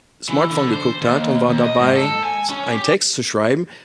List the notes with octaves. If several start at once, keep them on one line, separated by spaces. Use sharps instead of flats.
E3
D3
C5
D#2
D#2
D#5
G#2
A4
G#5
C#4
G4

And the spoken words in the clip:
Smartphone geguckt hat und war dabei, einen Text zu schreiben